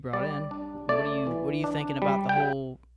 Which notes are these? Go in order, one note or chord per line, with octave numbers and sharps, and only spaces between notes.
G3 D5
D4
A3 D5
E3
D4
G3
G5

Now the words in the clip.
brought in. What are you what are you thinking about the whole